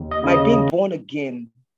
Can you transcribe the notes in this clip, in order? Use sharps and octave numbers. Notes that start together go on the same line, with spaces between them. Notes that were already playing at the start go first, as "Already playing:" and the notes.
Already playing: D#2
D#5
C#3
D#5